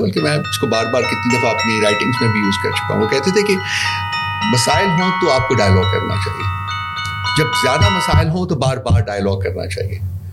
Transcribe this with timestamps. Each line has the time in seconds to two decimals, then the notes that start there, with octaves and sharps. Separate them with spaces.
0.17 D#6 A#6 E7
0.44 D#6 F#6 A#6 E7
0.73 D#6 F#6 A#6 E7
1.02 A#5 E6 A#6 C#7 E7
1.30 A#5 E6 A#6 C#7 E7
1.58 E6 B6 E7
1.86 E6 B6 E7
2.15 B5 F#6 B6
2.43 B5 F#6 B6
2.71 G#5 D#6 F#6
3.00 G#5 D#6 F#6
3.28 F#6 B6 F#7
3.56 F#6 B6 F#7
3.85 A#5 D#6 A#6 D#7 F#7
4.12 A#5 D#6 A#6 D#7 F#7
4.41 A#5 E6 B6 F#7
4.69 A#5 E6 B6 F#7
4.98 C#6 F#6 C#7
5.26 C#6 F#6 C#7
5.54 E6 B6 F#7
5.83 E6 B6 F#7
6.11 D#6 A#6 E7
6.40 D#6 A#6 E7
6.68 D#6 F#6 C#7 F#7
6.96 D#6 F#6 C#7 F#7
7.24 B5 D#6 F#6 C#7 F#7
7.53 B5 D#6 F#6 C#7 F#7
7.82 A#5 E6 B6 F#7